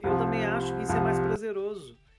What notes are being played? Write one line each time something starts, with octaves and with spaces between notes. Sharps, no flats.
C2 C3 F3
C2 C3 F3